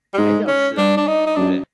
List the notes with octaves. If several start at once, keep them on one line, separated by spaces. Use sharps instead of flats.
G3
G#2 G#3
C#4
G2 D4
D4
D#4
D#4
F#2 D4